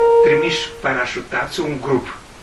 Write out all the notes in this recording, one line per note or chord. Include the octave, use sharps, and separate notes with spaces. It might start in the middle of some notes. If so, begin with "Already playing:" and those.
Already playing: A#4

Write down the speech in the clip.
trimiși parașutați, un grup,